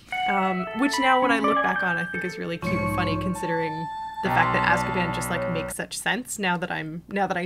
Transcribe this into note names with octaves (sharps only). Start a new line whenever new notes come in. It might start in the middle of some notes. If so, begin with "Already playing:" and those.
F#5
E5
A4
B5
C#4
D5
G#5
G6
A4
B1 G#2 F3 C#5 C#6 C#7
A5
B1 G5 A#5
C6
D5
C#5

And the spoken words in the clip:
um, which now when I look back on, I think is really cute and funny, considering the fact that Azkaban just like makes such sense now that I'm now that I